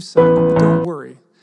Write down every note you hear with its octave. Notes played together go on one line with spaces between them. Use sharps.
A1 B3 B4
A1
A1